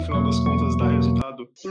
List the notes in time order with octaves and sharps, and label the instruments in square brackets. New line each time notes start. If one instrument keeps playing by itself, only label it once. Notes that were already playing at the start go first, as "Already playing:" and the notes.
Already playing: [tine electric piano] E2 E5
B2 F#3 A#3 C#6
E2 C#6
B2 F#3 A#3